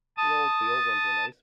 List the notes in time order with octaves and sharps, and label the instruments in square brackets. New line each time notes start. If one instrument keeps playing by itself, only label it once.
[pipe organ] A5 D#6